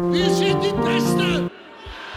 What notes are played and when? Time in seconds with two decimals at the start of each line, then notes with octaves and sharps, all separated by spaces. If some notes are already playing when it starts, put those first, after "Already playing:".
Already playing: F3
0.20 G3
0.49 D3
0.77 A#3
1.05 F3